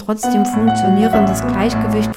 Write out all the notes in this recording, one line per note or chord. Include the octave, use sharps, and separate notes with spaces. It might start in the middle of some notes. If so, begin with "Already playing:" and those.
B3 F#5
A2
F#5
F#3
F#5
A1 E5
B3
A2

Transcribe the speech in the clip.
trotzdem funktionierendes Gleichgewicht